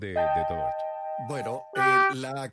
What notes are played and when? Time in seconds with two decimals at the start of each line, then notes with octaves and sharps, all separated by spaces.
0.16 D#5 G5 A5
1.75 G4 F#6